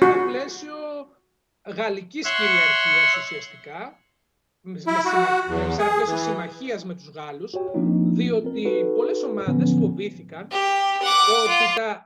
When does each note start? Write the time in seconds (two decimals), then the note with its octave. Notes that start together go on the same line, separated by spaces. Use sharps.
0.02 F#4
2.25 C#5 E5 F#5 C6 C#6
4.87 E4
5.05 F#4
5.48 E2
5.79 G#4
6.07 E3
7.54 F#4 G4 C#5 G5
7.74 F3 A#3 C4 D4 D#4 F4
8.44 C4 A#4
8.65 D#4 F#4 A4 B4
9.46 A2 D3 F3 F#3 B3 C#4
10.51 G4
11.02 F#5 D6
11.47 F4